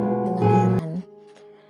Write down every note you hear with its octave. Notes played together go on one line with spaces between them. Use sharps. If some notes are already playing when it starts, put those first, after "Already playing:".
Already playing: B2 G#3 B3 F4
A#2 F#3 A#3 G#4